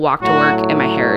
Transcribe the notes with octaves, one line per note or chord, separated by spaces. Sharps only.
A2 F#3 A3 F#4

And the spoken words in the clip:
walk to work and my hair